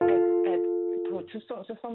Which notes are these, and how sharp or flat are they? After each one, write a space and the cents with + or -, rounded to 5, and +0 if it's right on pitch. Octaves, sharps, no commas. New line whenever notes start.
F4 +0 A4 +0